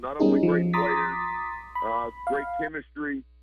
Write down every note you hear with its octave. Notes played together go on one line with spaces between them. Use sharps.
G3 B3 C#4 D#4 G#4
F3
A#5 C6 D6 D#6 A6 B6
B5
F5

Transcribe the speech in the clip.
Not only great players, uh, great chemistry,